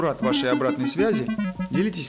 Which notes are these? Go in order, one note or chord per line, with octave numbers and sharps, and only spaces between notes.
A3
D4
C#4
D4
D4
C#4
C#4
A3
A3
G#3
F#3
F#3
F#3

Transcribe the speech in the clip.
рад вашей обратной связи. Делитесь